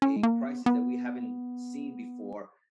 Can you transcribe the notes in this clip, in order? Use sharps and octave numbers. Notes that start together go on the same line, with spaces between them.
C#4
G#3
A#3
B3
B3